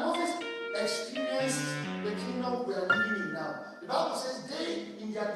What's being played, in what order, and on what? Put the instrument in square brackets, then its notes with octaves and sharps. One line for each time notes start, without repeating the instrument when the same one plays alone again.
[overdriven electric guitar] F5
A#4
D#5
D3
F#2
[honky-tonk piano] F6 A6